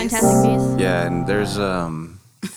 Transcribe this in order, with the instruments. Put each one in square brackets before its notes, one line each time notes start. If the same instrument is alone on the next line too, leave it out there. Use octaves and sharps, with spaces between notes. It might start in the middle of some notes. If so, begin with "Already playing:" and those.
[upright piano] C3 G3 A#3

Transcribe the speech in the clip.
Fantastic Beasts. yeah, and there's um.